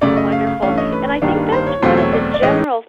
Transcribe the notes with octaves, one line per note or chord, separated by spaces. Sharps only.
F#2 C#3 F#3 A3 D5
D#5
F5
F5
G2 E3 A3 C#4 F5
D#5
B4
G2 D#3 G3 A#3 D4
C5
C#5
E2 B2 F#3 A3 C4 C5
C#5
D5
D5
A2 E3 G#3 C#4 D#5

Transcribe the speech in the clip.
and wonderful. And I think that's one of the general